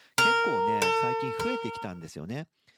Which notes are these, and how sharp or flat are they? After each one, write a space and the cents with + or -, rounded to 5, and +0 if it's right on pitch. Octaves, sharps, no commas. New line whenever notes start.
A#4 -10
A4 +40
A#4 -25